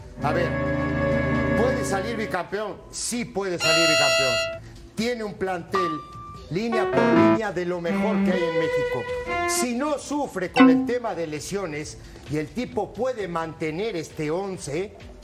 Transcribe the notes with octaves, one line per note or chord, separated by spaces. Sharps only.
D#2 C3 D4 C#5
E5 F6
D6
F#4
C3 A#3
A2 E3
G3
B4
F4
C4 B4 F#5 E7